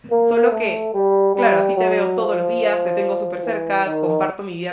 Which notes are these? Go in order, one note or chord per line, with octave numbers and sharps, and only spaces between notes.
A#3
A3
G3
G3
F#3
F3
E3
D#3